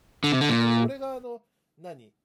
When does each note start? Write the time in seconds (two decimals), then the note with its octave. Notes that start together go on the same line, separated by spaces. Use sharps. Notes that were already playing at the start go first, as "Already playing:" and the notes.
0.24 D3
0.32 C3
0.41 D3
0.49 A#2